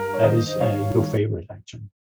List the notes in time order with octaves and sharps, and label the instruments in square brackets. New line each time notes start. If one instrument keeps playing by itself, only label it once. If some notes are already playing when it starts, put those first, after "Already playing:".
Already playing: [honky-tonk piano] G2 A#4
C#5
D#3 C5 D#5
G2 C#5 F5
D#3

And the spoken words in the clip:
that is uh, your favorite action.